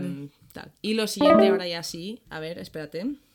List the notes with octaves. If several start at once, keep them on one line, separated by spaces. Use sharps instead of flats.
A3 D4 E4 G4 D#5